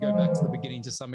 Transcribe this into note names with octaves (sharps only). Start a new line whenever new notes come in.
G#3
F3
E3
D3